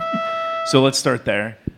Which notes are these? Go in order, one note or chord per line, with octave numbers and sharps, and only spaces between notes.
E5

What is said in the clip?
so let's start there.